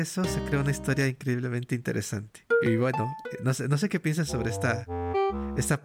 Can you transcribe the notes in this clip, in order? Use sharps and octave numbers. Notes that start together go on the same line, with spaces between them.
C2 G3 D#4
A#4
B4
A5
B4
D2
G2
F2
G4
C#2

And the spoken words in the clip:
eso se crea una historia increíblemente interesante. Y bueno, no sé, no sé qué piensan sobre esta, esta